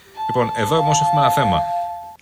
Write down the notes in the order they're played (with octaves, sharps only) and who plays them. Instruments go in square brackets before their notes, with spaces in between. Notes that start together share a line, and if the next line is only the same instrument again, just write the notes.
[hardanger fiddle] A5
[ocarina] F5